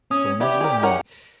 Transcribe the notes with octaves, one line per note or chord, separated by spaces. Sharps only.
C#4 D#6
B3 G4 D5 E5 D6
G#4 A#4
C#4 A#4 F#5